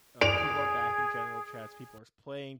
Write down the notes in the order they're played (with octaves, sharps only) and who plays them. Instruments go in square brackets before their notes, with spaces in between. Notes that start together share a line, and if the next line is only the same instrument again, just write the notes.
[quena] G#4 [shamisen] D5 [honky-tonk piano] D7 F7